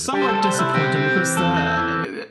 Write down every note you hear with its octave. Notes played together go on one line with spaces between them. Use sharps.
G3 G4
C5
A4
G3
C5
C2
E4
C4 G4
C4
E3
E2 A4
C4
E3